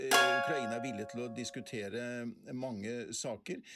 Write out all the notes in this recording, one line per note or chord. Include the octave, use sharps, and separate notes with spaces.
C#5 F5 G#5